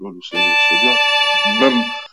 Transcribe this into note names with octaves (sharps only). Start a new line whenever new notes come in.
D5 A5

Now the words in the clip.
c'est c'est bien. Même